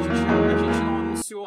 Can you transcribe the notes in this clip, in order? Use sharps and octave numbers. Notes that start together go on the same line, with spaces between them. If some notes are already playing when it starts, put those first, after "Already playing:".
Already playing: E2 D#3 F#3
A#3
E2 D#3 F#3 G#3
E3 A#3